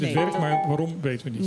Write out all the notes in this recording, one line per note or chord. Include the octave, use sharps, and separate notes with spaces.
F4 G#4 B4 F5 G#5
F5 G#5
D#5 G5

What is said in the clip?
Nee, het werkt, dat- maar waarom weten we niet.